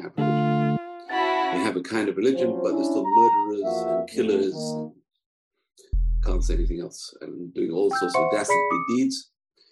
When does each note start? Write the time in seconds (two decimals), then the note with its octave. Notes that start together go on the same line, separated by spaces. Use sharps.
0.18 D3 A3 F4
1.10 C#4 E4 F#4 F#5 A5 B5
2.32 F3 F#3 C4 C#4 C5
2.69 C#4 D4 E4
3.05 A#5
3.63 E2 F3 A#3 F#4 E5
4.14 F2 A3
4.52 D#3 A#3
5.93 E1
7.91 G5 E6 G6
8.14 C5 E5 F#5 C6 C#6 C#7
8.48 G#4 D5 B5 B6 C#7
8.70 D6 D#6 C#7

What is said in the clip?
have religion. They have a kind of religion, but they're still murderers and killers and can't say anything else, and doing all sorts of dastardly deeds,